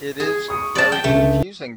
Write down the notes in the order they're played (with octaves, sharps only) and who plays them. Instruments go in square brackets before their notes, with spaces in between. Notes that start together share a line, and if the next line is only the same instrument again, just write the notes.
[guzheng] G#4
[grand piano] C#6 D#6 C#7
[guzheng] D5 A5
G5
[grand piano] C#2 D3 [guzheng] A3